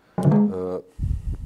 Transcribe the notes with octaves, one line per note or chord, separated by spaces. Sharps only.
F#3
D3
G#3